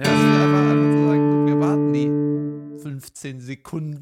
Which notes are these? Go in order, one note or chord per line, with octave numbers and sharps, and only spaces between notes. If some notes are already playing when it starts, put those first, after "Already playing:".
D3 A3